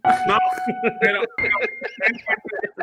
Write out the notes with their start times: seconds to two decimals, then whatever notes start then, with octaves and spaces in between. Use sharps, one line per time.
0.05 F#5
1.38 C7